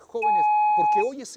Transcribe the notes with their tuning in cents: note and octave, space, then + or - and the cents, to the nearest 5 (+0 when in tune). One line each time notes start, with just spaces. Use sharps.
G#5 +25